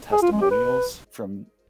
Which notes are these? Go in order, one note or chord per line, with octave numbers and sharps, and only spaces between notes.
G#4
F4
G#3
G4
B4